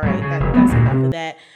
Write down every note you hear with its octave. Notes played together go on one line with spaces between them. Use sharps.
G#2 F#3
C#3
F1
F#3 G3 B3
D2 G2 A#2
C3